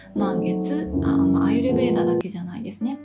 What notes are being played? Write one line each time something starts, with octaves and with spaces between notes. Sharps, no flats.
F#3 A3 C4 D#4
F#2 C#3 E3
A#2 F3 G#3 B3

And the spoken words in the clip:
満月あ、まあ、アーユルベーダだけじゃないですね。